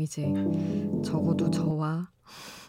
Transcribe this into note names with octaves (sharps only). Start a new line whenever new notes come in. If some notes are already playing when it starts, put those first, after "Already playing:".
G2
E3
G#3
G1
G2
E3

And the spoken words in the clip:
이제 적어도 저와